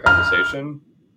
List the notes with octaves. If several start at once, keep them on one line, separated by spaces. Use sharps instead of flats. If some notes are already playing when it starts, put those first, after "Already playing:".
F6